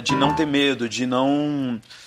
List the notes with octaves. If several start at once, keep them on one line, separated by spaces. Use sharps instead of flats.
D#3 G3 B5
D#2 A5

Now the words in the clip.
De não ter medo, de não